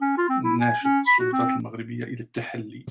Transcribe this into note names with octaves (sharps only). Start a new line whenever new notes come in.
C#4
F4
C4
E4
G#5
C#4
B5
F#4
C4